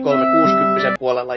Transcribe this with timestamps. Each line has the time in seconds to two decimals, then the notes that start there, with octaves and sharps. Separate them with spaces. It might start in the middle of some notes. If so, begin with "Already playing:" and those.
Already playing: C4
0.11 E5
0.45 G3
0.79 D5